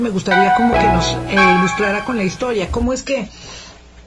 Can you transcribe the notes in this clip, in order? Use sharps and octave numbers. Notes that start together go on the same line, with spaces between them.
F#5 G5 B5
B1 E4 G#5
G5 G#5 C#6 E6 D7
G6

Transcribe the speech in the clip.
me gustaría como que nos eh, ilustrara con la historia, cómo es que